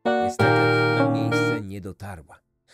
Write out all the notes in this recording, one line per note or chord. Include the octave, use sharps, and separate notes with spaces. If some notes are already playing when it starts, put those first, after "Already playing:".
A#3 F#4 D5 F#5
A#2 D#3 A#3 G4 A#4 G6
C#4
D4 A#4